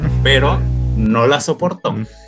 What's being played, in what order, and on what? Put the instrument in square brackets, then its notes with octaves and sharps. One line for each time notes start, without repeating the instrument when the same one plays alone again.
[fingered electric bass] B1